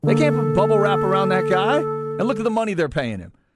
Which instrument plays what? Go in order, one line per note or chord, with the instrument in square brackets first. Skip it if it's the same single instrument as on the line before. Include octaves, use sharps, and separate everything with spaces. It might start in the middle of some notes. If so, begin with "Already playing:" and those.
[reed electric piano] D3 A#3 [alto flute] A4